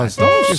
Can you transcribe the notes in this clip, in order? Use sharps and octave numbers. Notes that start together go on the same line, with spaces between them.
C#5